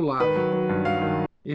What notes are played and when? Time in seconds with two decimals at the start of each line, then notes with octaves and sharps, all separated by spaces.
0.20 D#3 B4
0.36 F#3
0.53 F#3
0.69 G2
0.85 F#3 F5
1.02 D#3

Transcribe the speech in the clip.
lado, e